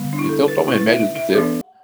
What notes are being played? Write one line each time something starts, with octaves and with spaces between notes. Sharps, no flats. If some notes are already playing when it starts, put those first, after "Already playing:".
Already playing: D3 G3 B3
D4
E4
A4
B4
E4
B4
E5
E5
E5
A4
E3 B3 D4 B4